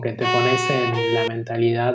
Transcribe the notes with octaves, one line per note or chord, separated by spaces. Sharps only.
F#4
A#4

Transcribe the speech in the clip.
que te pones en la mentalidad